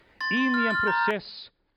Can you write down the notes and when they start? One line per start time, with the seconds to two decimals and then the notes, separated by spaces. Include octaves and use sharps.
0.21 C6 A6
0.37 C6
0.54 F6
0.71 F6
0.87 A#5 G6